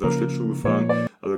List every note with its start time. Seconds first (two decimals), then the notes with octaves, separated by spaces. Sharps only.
0.03 C#3 F3 A#3 A#4
0.64 A#2 F3 A#3 C#5
0.89 D5